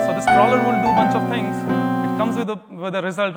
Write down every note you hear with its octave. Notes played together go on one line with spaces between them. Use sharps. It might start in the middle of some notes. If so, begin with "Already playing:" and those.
Already playing: B2 A3 C4 D5 E5 G5
B2 A3 C4 F#5
A5
B2 F#3 C4 G5
B2 F#3 C4